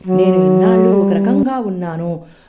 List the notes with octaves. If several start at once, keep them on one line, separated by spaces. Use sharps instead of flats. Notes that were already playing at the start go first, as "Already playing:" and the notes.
F#3
G3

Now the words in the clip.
నేను ఇన్నాళ్ళు ఒక రకంగా ఉన్నాను.